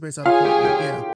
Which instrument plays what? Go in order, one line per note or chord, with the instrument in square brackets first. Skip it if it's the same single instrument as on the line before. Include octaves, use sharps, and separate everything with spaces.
[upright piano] F4 F5 [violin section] G#4 C#5 G#5
[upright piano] G4 G5
G4 G5